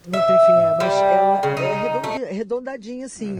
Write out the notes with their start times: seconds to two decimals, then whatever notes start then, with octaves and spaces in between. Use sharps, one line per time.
0.13 E5
0.80 G3
1.43 C#3
1.57 D#4
2.04 A3